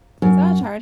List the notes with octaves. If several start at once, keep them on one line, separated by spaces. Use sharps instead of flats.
F#2